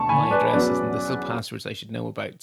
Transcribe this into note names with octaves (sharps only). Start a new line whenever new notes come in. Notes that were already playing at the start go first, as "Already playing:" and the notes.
Already playing: D2 A3 A5 C#6
G#5 B5
B4 D5
E2 B2 F#3 C#4 B4 D5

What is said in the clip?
mm. my addresses and they're still passwords I should know about.